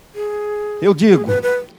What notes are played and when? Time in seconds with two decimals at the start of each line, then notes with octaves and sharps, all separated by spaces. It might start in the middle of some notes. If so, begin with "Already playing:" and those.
0.15 G#4
1.11 G#4
1.27 B4
1.43 B4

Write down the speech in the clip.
Eu digo,